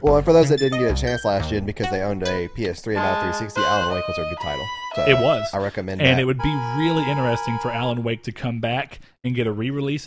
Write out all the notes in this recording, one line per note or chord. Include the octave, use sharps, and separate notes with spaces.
G1
C#3
A6
D#5
C2
G6
D#2
F#4
B4
G#3 A5
C5 F#6
D#5
B5
E5
A#4 G#5 B5